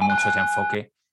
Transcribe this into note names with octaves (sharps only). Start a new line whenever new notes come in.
G#5
F#6
G#5